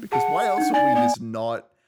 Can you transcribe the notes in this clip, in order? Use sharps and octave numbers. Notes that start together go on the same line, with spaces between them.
G#4 F#5 A5
D4 D#4
D5 G#5
B3 D5